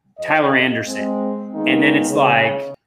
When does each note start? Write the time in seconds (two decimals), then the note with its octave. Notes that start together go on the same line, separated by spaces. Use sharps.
0.18 F2 D#5
0.87 G#3 C4
1.54 D#3 G#3 A#3 B3 D#4
2.09 C#3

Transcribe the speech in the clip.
Tyler Anderson and then it's like